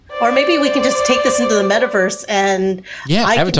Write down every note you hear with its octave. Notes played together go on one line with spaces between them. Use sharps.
C5 D5